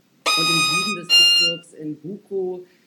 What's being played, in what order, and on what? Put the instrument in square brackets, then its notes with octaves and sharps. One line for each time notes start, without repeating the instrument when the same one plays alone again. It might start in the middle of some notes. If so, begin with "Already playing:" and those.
[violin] D#6
F6